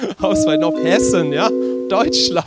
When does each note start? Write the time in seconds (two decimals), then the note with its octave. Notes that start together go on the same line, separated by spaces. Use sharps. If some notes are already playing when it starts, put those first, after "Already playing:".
0.20 D#4 D#5
0.74 C4 F#4 A4 B4